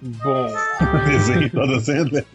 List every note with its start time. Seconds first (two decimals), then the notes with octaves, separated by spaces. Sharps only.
0.22 D#5
0.55 A4
0.80 C#2 G4
1.14 G2